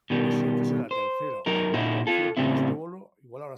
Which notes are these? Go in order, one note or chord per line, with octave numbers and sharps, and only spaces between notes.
B2 D#3 G3
C5
F#3 D#4 A#4
A#2 D#4 E4 F#4
F4 A4
A2 C#3 G3 C4 E4